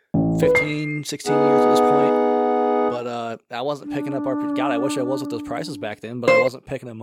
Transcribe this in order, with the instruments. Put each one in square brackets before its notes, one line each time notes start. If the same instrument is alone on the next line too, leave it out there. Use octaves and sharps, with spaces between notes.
[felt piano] A1
B4
C7
[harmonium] B3 D#4 G#4 F#5
[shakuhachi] D4
[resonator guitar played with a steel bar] C5